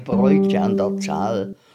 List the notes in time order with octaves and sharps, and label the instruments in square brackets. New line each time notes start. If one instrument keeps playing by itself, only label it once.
[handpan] G3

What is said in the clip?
Bräute an der Zahl